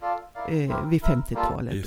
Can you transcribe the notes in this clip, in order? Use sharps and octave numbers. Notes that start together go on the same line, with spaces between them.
F4 A4 D5 F5
E4 A#4 D5 F5
C4 E4 G4 A#4
E4 A#4 E5
G3 A#3 F4 A4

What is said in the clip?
Eh, vid 50-talet.